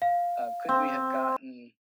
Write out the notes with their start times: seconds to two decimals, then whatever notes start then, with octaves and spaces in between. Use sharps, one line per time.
0.02 F5
0.69 C4